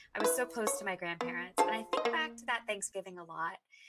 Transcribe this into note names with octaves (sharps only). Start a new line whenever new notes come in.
E4 B4
C#5
B3
F3 G#4 A5
C5 D#5
A#3